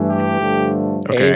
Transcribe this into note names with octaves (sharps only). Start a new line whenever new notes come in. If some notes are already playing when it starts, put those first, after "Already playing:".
Already playing: G2 E3 A3
G4
G2 D3 F3 A3